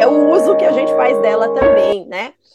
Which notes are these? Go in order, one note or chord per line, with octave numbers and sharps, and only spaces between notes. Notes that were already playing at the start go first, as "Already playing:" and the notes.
Already playing: D#3 G#3 C#4 C#5
D#3 G#3 C#4
F3 G#3 D#4 C#5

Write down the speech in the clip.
É o uso que a gente faz dela também, né?